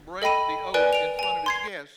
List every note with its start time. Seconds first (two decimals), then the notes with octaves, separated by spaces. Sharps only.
0.22 A4 D#5 G5 B5 D#7
0.74 A#4 B4 D5 G#5 F#6 D7
0.93 D7 F7
1.19 G#5 F7
1.46 C6 G#6 C7